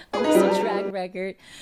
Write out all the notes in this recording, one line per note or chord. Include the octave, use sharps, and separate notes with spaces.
G#4
B4
D#4
B4
G3